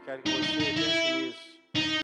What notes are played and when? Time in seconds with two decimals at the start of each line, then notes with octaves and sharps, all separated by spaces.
0.26 D#4
0.43 D#4
0.60 D#4
0.76 E4
1.76 D#4